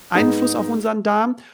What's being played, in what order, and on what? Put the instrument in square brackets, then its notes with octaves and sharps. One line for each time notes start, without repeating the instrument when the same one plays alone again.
[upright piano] G#2 G#3 B3 D#4